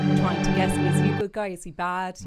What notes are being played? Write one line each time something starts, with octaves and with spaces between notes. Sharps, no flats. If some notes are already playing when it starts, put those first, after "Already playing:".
Already playing: G2 D3 F#3 G5
A5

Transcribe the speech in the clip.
trying to guess is he a good guy, is he bad, Mm.